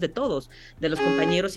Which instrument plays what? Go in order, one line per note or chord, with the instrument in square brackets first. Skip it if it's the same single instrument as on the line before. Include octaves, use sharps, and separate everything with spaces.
[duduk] C#4 [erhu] G#4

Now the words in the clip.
de todos, de los compañeros